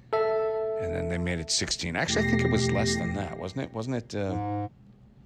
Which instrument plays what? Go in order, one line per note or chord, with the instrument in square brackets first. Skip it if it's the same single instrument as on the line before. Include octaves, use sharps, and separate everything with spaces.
[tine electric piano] A4 E5
[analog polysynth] E2 B2 A3 G4 A#6 C7
[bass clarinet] G#2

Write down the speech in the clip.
And then they made it 16. Actually, I think it was less than that, wasn't it? Wasn't it? Uh,